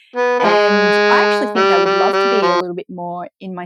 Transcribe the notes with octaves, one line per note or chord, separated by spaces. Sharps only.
B3
B3
F3 G#3
G3
G3
G3
F3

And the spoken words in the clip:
And I actually think they would love to be a little bit more in my